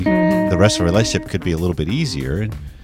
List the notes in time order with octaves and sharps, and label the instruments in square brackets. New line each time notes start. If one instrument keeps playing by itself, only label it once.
[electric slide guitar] D#4